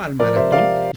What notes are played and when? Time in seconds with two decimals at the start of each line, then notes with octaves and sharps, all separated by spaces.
0.20 F3 A#4 D5
0.36 C3 C5 E5
0.52 C3 D5 F5